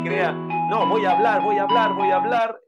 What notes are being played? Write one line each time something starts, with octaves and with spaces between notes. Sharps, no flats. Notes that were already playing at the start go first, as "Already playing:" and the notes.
Already playing: E3 B3 E4
G#4
F#4
G#5
C#3 F#3 C#4 E4 B5
G#5
G#5
C#3 F#3 C#4 E4 B5
G#5